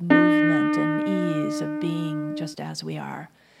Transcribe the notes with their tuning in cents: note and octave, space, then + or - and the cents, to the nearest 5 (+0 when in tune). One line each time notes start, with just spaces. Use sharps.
D4 +45